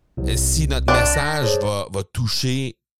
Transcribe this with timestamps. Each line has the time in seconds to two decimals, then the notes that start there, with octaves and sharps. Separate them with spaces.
0.17 C2
0.88 D4
1.14 A#6
1.43 G#4 C5 C#5